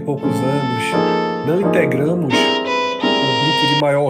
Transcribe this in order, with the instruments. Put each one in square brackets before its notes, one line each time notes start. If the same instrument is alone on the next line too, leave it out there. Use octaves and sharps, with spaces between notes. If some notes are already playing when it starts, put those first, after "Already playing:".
Already playing: [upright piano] C#3 F3 A3 C#4 F4
[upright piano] C#3 F3 A3 C#4 F4 [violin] A4
[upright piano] F3 A#3 D#4 G#4
F3 A#3 D#4 G#4
[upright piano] G3 C4 E4 G#4 [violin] A#4
[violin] B4
[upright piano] G3 C4 E4 G#4 [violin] A#4